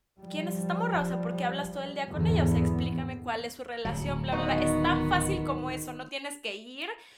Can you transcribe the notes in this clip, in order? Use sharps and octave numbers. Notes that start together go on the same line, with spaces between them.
F3 G3
F#1 E2 G#2 D3 B3
D1 F#3
D#3 B3 D#4 F#4